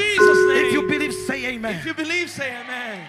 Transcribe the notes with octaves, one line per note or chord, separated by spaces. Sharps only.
F#4 G#4 C6 F#6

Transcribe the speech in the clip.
Jesus' name. if you believe say amen. If you believe, say amen.